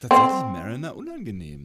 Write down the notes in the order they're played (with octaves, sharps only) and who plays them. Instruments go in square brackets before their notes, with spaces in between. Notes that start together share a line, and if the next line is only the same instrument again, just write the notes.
[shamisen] C4